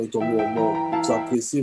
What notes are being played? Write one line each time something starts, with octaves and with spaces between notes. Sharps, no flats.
E3 E5 G5
E5 G5
E3 G5 A#5
G5 A#5
E4 F5 A5
E5 G5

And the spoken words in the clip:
ils t'ont mis au monde. Tu vas apprécier